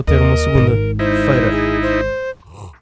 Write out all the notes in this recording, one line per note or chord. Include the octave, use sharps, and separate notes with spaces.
D#2 A#4 D#5
G#1 G#2
D#4 E4 C5
G#4
C5